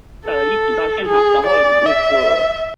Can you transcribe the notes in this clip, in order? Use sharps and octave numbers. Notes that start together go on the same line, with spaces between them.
A4
G#4
D5
E5